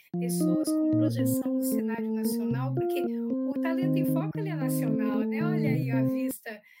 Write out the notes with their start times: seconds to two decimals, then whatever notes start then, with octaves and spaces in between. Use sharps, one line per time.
0.14 F3
0.40 D#4
0.67 D#4
0.93 A#2
1.19 C4
1.45 C4
1.72 A3
1.98 A3
2.25 A#3
2.51 C3
2.77 F4
3.04 A#3
3.30 C4
3.56 C4
3.82 D#3
4.08 D#3
4.35 D#3
4.62 C4
4.88 A3
5.14 A3
5.40 D#3
5.67 C3
5.93 C4